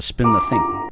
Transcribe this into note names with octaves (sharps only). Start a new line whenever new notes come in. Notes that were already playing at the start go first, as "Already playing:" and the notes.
A#5 D6
A#5 D6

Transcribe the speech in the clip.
spin the thing.